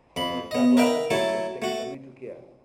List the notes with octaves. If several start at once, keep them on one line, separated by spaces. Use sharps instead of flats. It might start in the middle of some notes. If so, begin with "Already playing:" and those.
F2 B5
B3 D#5
A#4 B4 D#5 E5 G5 A#5
F#3 A3 E4 A4
A3 F#4